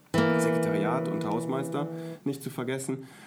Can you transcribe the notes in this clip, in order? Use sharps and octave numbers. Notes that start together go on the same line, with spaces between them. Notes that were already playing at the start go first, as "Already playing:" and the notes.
E3 A#3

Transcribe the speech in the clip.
Sekretariat und Hausmeister nicht zu vergessen.